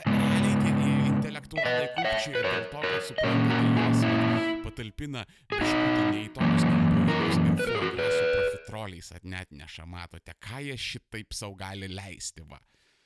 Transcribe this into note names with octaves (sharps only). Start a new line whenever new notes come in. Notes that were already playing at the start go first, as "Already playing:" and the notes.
C#3 G#3 B3
E5
B4 D#5
F#5
C#5 E5
B4
A#4 C#5
A#4 C#5
D#5
A#2 A#3 C#4 A#4 C#5
F#4 A#4
E4 G#4
E4
G#4
D#4 F#4
F#2 E3 A#3 C#4
A#4
E4 G#4
B4
A#4
G#4
F#4 A#4
G#4 B4